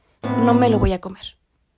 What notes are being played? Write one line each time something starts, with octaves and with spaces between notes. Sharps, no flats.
A2 B3 C4